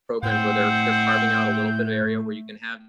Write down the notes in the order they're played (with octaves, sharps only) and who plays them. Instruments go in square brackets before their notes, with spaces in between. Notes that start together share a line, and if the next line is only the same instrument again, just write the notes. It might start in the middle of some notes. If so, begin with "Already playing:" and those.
[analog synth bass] A2 [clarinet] A3 [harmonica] C4 F#5 [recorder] G6